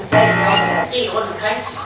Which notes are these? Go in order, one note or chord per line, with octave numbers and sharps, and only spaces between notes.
A#1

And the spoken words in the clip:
fortalt lidt om, hvad der er sket rundt omkring,